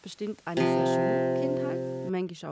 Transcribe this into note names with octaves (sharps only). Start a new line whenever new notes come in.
C3 F3